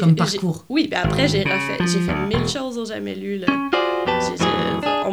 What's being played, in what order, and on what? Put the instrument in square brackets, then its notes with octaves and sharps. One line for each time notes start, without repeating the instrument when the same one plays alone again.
[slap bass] G#1
C#3
F3
D2
E1
[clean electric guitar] C#4
F4 F#4 G#4 C5 D5
B1 F2 B2 G4 B4 A5
F2 A2 E3 F#3 G#4
D4 G#4